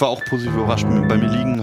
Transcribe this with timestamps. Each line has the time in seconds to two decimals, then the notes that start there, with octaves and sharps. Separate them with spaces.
0.21 A6
0.47 D#2
0.64 G#2
0.83 C#2
1.03 A6
1.22 E5